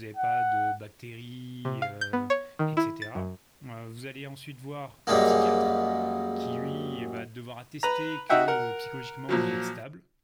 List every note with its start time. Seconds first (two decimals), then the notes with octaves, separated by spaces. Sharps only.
0.17 F#5
1.65 C3
1.82 F5
2.01 G6
2.13 B3
2.30 C#5
2.59 D#3
2.77 E4
3.02 A6
3.15 F#2
5.07 F#2 G3 G#3 A#3
7.83 B4 A#5
8.29 D#4 F#4 E5 F#5 G5
8.48 A#4 F#5
9.29 A#2 F3 F#3